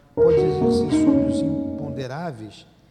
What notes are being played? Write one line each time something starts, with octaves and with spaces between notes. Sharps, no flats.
A#4
F#4
A#3
D#4
C#4